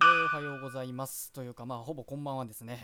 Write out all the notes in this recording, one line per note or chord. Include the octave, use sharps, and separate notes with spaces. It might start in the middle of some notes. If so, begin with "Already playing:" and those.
D6 F#6 D#7